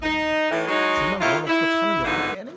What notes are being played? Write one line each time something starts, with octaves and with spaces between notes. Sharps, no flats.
D#4
A2 E3
F#3 G#3 D#4
D#2 A2 E4 F4
E4
G#2 B2 D3 F3 B3 D#4